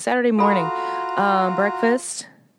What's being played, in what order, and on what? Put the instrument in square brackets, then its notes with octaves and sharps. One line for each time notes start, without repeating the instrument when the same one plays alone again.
[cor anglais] F4 [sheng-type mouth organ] F#4 A#5 [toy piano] A4 B5